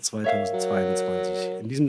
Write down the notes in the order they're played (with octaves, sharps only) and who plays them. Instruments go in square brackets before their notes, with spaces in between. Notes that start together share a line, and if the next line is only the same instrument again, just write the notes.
[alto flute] A#4 [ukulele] C#5 E5 F5
[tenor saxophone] F#3